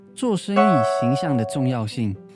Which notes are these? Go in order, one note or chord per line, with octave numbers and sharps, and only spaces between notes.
C#5 E5 F#5 C#6